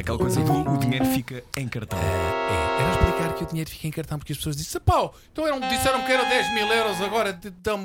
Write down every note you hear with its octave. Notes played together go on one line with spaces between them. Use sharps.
F#3
D#3
F#4
C#3
C4
C3 F4 G4 A#4 C#5 E5
C4
G#5
A2